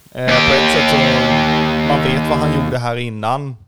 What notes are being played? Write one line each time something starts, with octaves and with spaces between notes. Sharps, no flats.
D#2 G4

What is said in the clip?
Eh, på ett sätt så, man vet vad han gjorde här innan.